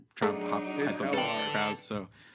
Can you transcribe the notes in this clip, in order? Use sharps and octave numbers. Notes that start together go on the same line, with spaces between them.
F#3 A3 D4 D#4 G#4
A4 B4 D5 G5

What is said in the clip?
trying to pop It's hype up the hard. crowd. So